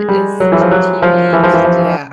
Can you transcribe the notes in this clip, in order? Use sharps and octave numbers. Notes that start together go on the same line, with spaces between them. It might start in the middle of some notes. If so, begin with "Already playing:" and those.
Already playing: G#3
G3
F#3
E3
F3
F#3
F3
E3
F3
E3
F3